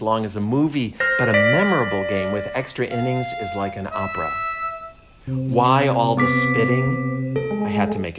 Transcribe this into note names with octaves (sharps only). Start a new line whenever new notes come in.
C5 F6 A#6
D5 B6
F5
E5
C3
B3 D6 B6
A4
G#3